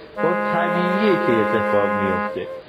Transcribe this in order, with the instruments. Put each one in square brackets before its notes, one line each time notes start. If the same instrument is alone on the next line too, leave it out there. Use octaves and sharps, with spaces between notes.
[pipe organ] G#3 [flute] C5